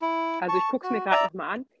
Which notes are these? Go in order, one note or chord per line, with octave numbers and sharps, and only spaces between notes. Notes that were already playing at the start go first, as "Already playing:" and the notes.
E4
A5 C#6
F#4
D5 E5 A#5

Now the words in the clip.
Also ich gucke es mir gerade nochmal an.